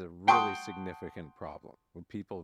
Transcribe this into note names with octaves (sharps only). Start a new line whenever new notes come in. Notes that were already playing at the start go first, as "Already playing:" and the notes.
F#5 G5 A5 C6 C#6 D#6